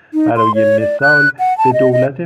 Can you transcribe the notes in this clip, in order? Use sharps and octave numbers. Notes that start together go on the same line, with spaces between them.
D#4
C6
C#5
D5
F#6
F#5
A5
D#5
D#5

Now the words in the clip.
برای مثال به دولت